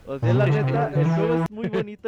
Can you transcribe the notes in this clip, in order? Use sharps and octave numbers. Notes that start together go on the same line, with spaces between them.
A#2
C3
D3
C3
D3
D3
E3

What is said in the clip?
O sea, la neta, el juego es muy bonito.